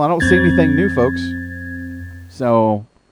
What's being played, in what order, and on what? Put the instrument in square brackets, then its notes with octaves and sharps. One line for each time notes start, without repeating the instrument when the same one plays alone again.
[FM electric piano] F2 C4 G#6 A6